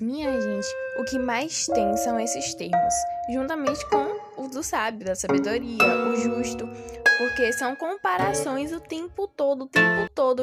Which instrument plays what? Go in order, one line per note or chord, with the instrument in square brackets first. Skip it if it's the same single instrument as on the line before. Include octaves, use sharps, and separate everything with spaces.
[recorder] C5
[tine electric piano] E4 C#5 D5 F5
[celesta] F5
[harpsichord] D5
G#4
C#3
[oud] A#3 B3 F#4 [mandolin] E6
[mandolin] G#5
[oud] D3 C#4
[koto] F3 A3 A5 [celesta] A6